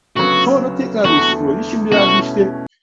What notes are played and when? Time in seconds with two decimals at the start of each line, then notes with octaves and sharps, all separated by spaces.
0.16 D2 C#3 F#3 B3 F#4
1.04 E2 D3 A3 E4 F#4
1.92 B2 A3 C#4 E4 F#4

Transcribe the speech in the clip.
Sonra tekrar değişti proje. Şimdilerde işte